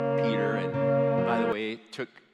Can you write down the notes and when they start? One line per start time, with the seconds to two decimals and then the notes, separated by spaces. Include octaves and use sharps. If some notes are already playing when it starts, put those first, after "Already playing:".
Already playing: C#3 A#3
0.73 C#3 A#3
1.18 F#3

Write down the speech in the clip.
Peter, and by the way, it took